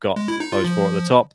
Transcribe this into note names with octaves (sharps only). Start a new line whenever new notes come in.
G#3
E4
D#4
F4
F3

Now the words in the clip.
got those four at the top.